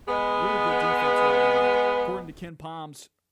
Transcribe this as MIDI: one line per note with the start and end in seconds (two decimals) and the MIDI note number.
0.08 2.29 56
0.08 2.29 59